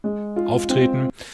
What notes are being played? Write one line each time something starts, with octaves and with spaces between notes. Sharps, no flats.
G#3
F4
C4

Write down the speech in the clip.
auftreten.